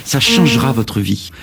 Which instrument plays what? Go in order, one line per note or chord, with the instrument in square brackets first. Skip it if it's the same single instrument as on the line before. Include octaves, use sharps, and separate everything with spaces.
[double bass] A#3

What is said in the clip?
ça changera votre vie.